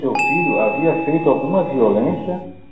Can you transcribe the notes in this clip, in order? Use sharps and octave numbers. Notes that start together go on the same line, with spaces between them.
G#5 E7